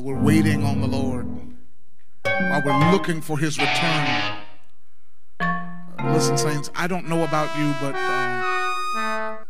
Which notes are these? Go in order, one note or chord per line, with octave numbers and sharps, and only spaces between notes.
G#1 A2 C#3 G#3 A#3 C4
B1 E2 D3 G#3 B3
C#5 G5
F#3
D5 G#5 C6
D#3
C3 D4 F#5 G5
G#2
F3 C#6 A6
C#3 A3 C4 F4 A#4
E4
F#4 G5
D#6
A3